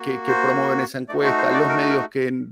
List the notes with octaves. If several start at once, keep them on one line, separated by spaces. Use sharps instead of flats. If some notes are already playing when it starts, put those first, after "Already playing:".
Already playing: A#3 F#4
C5
A3 D#4 F#4 D5
C5
C5
C5
D5
A#4
A#4